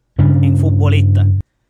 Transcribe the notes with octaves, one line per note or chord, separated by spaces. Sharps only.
G2 C#3 C#4 D4